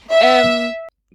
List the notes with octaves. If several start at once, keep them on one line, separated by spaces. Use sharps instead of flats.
E5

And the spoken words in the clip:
Ähm,